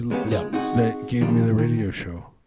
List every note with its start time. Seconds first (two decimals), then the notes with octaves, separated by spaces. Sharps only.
0.11 G#3 A#3 B3 C#4 F#4 G4
0.27 C#2 A#2 G#3
0.53 C4 D#4 F#4 G#4 F#5
1.21 G2 D#3 F3 G3 D4
1.58 D#3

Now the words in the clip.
Yeah. that gave me the radio show.